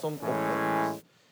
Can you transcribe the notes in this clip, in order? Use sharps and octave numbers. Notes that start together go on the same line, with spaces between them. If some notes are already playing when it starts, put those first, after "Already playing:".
A2 E3 G#3 C#4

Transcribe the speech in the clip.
son objetos.